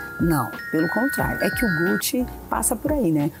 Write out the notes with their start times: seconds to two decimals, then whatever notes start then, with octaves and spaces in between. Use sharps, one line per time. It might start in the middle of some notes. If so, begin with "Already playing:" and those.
Already playing: F6 G#6
0.59 A#6
0.79 F#6 A#6
1.40 G#6
1.46 F#6 A#6
1.61 F#6
1.68 F6 G#6